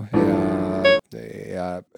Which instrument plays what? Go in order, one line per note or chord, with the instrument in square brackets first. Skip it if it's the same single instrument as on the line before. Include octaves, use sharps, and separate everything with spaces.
[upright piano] A1 A2 F3 A3 D4
[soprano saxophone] C#5